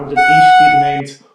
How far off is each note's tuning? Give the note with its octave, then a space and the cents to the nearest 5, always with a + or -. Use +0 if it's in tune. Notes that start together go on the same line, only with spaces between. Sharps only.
F#5 -5